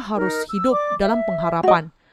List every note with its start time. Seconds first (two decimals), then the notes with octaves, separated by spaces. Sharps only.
0.16 D#4 A#4
0.50 E6
0.70 D5 D6
1.01 E5
1.63 F#4 D#5 G5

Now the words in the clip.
harus hidup dalam pengharapan,